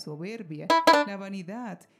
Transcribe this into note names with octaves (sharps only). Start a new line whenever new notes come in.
E4
E4
D4